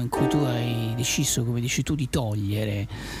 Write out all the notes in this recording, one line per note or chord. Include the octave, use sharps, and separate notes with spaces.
C#4 D#4 E4 F#4 G4 A4